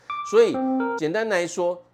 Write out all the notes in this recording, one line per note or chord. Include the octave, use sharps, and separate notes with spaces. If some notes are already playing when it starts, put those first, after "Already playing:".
D6
C4
A#4